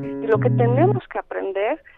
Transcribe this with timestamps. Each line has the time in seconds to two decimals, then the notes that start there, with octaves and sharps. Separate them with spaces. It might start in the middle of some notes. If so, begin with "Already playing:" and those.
Already playing: C#3
0.35 B2 G#3 B3